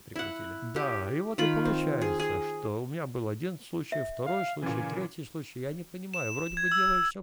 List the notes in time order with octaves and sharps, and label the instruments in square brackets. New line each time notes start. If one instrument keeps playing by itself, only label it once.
[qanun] E4 F#5
G4
D#3 F4 B5
C4
G#4
G#4
[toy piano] E5
[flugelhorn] F5
[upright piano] A#2 C#3 E3 [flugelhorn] G#5
[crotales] E7
G#6
E6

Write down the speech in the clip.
прикрутили. Да, и вот и получается, что у меня был один случай, второй случай, третий случай. Я не понимаю, вроде бы делаю все